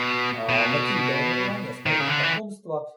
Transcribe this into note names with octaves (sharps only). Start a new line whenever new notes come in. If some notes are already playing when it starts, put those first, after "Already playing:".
Already playing: B2
B2
D#3
C#3
D3
E3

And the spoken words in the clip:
А, Матильда умерла, не оставив потомства,